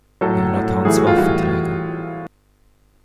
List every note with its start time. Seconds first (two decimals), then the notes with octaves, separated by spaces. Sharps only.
0.21 A2 F#3 A4
0.54 A2 F#3
0.85 A2 E3 G3 G#4
0.96 F#4
1.07 F4
1.17 A2 E3 G3 F#4